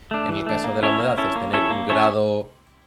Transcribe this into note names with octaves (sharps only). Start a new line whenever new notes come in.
A3 D4
E3
A3 D4
A#3
C#4 E4 A4 C#5
A#3
C#4 E4 A4 C#5
A#3
C#4 E4 A4 C#5
A#3
C#4 E4 A4 C#5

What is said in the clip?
En el caso de la humedad es tener un grado